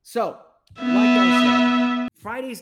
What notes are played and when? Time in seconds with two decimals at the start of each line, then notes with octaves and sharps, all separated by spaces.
0.81 B3 E5